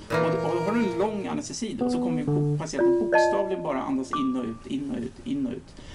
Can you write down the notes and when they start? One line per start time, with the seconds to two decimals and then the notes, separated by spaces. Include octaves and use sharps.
0.10 A#2 E3 A#3 A#4
1.81 B3
2.28 D3
2.79 F4 D5
3.13 D5 D#5 A5
4.13 D6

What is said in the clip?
Och, och har du en lång anestesi då så kommer patienten bokstavligen bara andas in och ut, in och ut, in och ut.